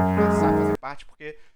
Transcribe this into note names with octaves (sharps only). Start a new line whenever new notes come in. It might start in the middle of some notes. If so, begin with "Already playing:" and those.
Already playing: F#2
G#3
D#3